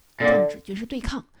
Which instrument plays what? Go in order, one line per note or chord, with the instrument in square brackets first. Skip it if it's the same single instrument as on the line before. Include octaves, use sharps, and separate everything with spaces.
[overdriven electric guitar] A#2 [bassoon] D3